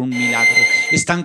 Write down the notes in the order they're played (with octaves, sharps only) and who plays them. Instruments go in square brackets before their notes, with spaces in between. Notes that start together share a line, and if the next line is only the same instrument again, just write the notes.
[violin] C7